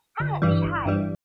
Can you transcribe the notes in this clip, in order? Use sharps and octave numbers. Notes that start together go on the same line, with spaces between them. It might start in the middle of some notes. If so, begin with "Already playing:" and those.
G1
G2 E3 G3
G1
G2 E3 G3